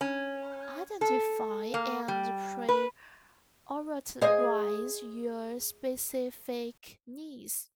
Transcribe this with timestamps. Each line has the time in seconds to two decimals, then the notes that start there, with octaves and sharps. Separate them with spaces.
0.01 C#4
1.01 A4
1.74 A#3
2.08 G3
2.69 B4
4.21 G#4 C5 D#5